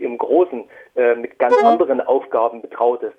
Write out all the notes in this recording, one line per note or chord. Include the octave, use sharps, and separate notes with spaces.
B4
G#4
A#3